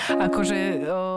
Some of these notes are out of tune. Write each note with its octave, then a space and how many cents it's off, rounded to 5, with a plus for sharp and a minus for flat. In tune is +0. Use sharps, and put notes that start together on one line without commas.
C#4 +0 F4 +0 D#5 +0